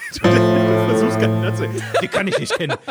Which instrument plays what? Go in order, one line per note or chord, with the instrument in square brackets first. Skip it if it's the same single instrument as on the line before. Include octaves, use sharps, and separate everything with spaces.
[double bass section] A2 [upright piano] F3